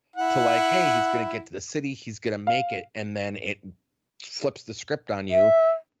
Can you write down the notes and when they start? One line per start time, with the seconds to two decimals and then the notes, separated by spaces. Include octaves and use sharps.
0.16 E4 F#5
2.47 F5
5.31 E5